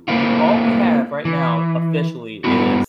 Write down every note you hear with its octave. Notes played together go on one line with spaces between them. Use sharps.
A3 A#3 C4 E4 F4
E3
G2 D3 A3 B3 E4 F#4